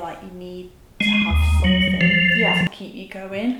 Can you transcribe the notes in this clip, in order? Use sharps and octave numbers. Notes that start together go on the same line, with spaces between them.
G#3
D#2
F#3
F3